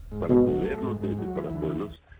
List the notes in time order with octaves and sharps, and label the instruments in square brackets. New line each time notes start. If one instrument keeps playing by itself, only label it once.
[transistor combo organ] G#2
[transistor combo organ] G#2 [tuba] B2
[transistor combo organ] F#3
A3
G#2
G#2
F#3
E3
D2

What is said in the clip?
para poderlos, de- de- para poderlos